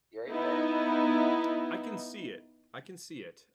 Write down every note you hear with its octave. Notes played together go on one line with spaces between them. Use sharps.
B3 D#4 E4